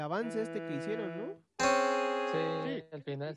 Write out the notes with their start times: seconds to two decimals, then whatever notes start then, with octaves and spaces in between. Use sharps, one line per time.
0.23 E3
1.60 C4 C#4 G#4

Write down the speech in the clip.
avance este que hicieron, ¿no? Sí, Sí, al final.